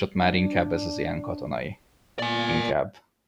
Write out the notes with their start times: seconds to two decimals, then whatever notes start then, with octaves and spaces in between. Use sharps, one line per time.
0.17 D4
2.19 A#2 D5 G#5